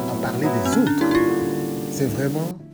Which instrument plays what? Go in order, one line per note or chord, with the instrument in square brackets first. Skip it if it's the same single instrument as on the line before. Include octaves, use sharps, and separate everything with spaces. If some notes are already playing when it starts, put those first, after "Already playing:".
Already playing: [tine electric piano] A2 F#3 B3 E4 [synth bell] C4
[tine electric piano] A2
F#3 B3 E4
[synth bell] C4
[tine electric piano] D3 [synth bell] C#4
[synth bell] D4
[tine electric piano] G3 A#3 C#4 [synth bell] E4
[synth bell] E4
F4
[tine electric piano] D3